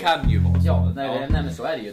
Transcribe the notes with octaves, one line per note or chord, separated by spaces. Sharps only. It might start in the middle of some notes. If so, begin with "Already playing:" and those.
F2 C3
E2 E3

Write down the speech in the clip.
Kan ju vara så. Ja, nej, ja. nej men så är det ju.